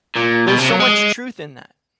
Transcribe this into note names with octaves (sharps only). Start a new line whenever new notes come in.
A#2
B2
C3
F#3
G#3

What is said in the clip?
there's so much truth in that.